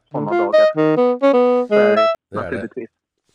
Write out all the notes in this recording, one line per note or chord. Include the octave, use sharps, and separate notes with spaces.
D3
F4
D#5
D#3
B3
C#4
B3
G#3
E5